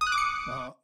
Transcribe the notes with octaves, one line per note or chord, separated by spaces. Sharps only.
D#6
F#6
D6
C#7